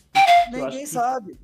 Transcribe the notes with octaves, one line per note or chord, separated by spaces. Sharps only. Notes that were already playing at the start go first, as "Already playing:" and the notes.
G5
F5